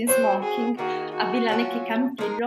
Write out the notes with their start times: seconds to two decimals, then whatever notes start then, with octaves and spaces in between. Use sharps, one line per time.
0.08 F#3 C4 F#4 C5
0.43 G#4
0.78 D#3 A#3 D#4 F#4 G#4
1.13 F#4
1.49 F#3 C#4 F4
2.18 F3 G#3 D#4 A#4